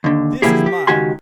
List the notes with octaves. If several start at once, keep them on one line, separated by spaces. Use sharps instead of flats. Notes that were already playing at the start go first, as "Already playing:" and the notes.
D#2 D3
D3 F3 A#3 E4 G4 G#4
G4
C#2 D#3 F#4 G4 G#5 C6